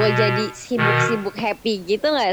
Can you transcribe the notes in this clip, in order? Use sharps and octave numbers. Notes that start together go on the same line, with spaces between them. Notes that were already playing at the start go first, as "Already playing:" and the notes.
Already playing: B2
B2 D#3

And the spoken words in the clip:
lo jadi sibuk-sibuk happy gitu gak